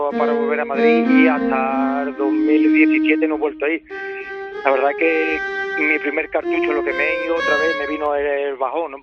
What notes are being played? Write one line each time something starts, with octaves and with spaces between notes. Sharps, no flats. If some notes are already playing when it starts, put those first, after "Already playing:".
A#3
A#3
C4
A#3
C4
D#4
G4
G4
G#4
G4
F4
C5
C#5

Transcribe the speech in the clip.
para volver a Madrid y hasta el 2017 no he vuelto ahí. La verdad que mi primer cartucho, lo que me he ido otra vez, me vino el bajón, ¿no?